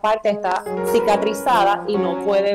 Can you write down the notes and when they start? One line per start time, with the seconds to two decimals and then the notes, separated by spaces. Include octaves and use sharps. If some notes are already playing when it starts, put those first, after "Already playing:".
0.24 G#3
0.66 F#3 G#4
0.77 A#4
0.87 A#4
0.98 B4
1.09 C#4
1.51 F3
1.94 F#3 C#4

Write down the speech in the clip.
parte está cicatrizada y no puede,